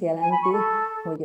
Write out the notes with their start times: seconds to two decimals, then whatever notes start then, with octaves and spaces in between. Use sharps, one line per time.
0.21 G#5
0.31 B5
0.42 C#6
0.52 A4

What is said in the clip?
jelenti, hogy